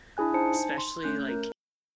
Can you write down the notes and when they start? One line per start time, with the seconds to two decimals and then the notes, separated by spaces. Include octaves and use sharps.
0.17 D4 E4 G#4 G#5 F#6
0.34 D#4 C5 G#5 A5 C#7
0.78 C6
1.03 A3 C#4 F#6 G6
1.29 A#4